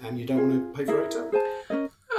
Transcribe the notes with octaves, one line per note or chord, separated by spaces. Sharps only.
F4 G#4
E4 G#4 A#4 E5
G#4 C5 G#5 A5
C#4 D#4 A#4 D#5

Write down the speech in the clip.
and you don't want to pay for a hotel.